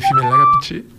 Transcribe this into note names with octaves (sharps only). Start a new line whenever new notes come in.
G5
E6
A5
D6